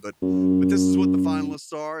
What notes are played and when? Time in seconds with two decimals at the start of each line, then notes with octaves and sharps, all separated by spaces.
0.22 F#2